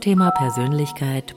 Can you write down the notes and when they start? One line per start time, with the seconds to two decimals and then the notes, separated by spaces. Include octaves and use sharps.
0.17 E6
0.26 F#5
0.35 A#5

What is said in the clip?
Thema Persönlichkeit,